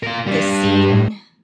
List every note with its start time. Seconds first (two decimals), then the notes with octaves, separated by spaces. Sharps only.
0.03 F4 A#4
0.27 G3 D4
0.64 G2
0.90 A2